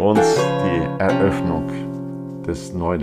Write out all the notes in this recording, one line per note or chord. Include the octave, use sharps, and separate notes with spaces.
E3 D4 F#4 A4 F5 G5
C#3 F3 B4 C#5
C3 F3 C#4